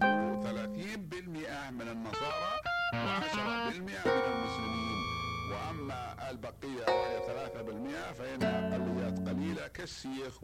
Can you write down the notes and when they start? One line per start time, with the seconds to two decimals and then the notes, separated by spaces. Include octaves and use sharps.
0.01 G#3 C5 G5
2.13 A4
2.31 D#5
2.66 F5
2.93 A#2
3.05 G3
3.22 D#4
3.34 G#3
3.47 A#3
4.05 E2 A2 C4 A#4 F#5 B5 C#6 D6
6.87 F#4 A#4 C5 C#5 G#5 A#5 D7
8.41 F#2 A3